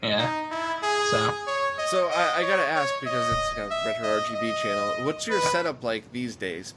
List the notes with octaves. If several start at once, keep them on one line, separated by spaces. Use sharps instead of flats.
D#4
E4
G#4
C#5
D#5
D#5
C#5
C#5
D#5
E5
D#5
D#5
B4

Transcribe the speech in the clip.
Yeah. So So I, I got to ask because it's you know retro RGB channel. What's your setup like these days?